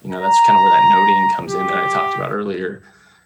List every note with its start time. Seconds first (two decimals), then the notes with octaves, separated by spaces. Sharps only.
0.12 A#5
1.45 G4